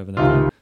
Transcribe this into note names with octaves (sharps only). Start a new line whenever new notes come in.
C#2 C3 D#3 F4